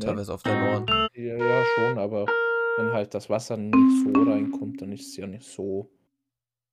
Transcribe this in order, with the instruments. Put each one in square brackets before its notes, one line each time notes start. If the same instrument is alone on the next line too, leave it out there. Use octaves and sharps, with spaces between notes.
[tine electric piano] A2 F#4 [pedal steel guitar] C4 D#4
[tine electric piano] C2 [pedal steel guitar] A3 [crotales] E6 F7
[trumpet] A#4
[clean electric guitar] A#4
[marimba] C4
C#4